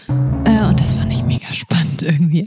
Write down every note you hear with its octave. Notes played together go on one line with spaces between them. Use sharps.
C3 D4
D2
C#4
D2
G#3
C3
F#1 A3
F#1
B2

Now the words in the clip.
Äh, und das fand ich mega spannend irgendwie.